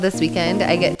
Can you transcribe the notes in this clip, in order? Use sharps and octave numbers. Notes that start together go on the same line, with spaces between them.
A#2 A#3 D#4
A#2 A#3 D#4
D#3 C4 F4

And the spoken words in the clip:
this weekend. I get